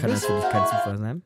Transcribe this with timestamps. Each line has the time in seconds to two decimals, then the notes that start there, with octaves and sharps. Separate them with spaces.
0.08 A#4 B4 B5
0.22 G#4 C5 E5
0.42 D#4 F#4 A#4 F5
0.55 E4 B4 E5 C#6
0.71 F4 F5 G5 C6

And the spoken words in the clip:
Kann natürlich kein Zufall sein.